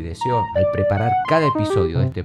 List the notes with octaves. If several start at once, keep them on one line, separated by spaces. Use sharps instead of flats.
A#5
D5
F#5
C6
D#4
G4
C3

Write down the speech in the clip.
deseo al preparar cada episodio de este